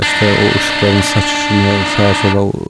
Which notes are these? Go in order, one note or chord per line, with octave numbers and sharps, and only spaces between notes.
D4 D#4